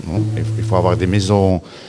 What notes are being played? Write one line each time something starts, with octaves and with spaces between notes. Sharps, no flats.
A2